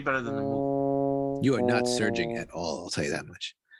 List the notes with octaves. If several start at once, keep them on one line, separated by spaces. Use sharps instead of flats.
C#3
B2
A#2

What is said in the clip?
better than the movie. you are not surging at all i'll tell you that much